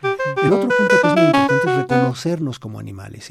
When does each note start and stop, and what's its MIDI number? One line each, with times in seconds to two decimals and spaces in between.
0.04 0.13 67
0.19 0.31 72
0.37 0.46 67
0.51 0.64 55
0.70 0.85 71
0.90 1.02 71
1.03 1.15 62
1.16 1.30 64
1.34 1.46 61
1.49 1.64 71
1.66 1.82 66
1.91 2.07 59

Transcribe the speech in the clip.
El otro punto que es muy importante es reconocernos como animales.